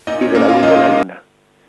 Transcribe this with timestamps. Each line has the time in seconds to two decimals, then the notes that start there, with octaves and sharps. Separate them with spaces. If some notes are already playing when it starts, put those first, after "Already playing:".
0.07 A#2 D#4 D#5
0.21 C#4 C#5
0.35 A#2 A#3 A#4
0.49 F4 F5
0.63 F3 D#4 D#5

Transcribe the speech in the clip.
y de la luz de la luna.